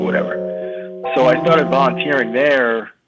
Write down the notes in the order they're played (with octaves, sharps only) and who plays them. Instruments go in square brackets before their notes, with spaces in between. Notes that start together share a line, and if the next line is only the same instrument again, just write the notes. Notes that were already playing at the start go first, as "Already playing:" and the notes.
Already playing: [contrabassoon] F#3 [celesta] A4 C5 D#5
[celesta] C5 D#5
F#4
B4 E5 G5 C6
[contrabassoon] D#3
E3
[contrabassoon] F3 [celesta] F#4